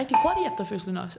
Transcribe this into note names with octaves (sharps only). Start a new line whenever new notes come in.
A5